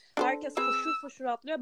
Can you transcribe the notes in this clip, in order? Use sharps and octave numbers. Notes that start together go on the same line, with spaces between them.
D4 A4 C5
C4 G#4 B4 E6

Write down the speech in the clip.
Herkes foşur foşur atlıyor.